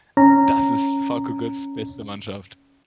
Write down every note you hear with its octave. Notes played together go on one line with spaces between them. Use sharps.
C#4 A#5